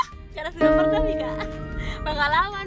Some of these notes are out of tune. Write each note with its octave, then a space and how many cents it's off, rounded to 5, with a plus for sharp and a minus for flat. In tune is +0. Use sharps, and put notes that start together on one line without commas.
D3 +0 D#4 +0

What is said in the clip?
karena sudah pernah Mika pengalaman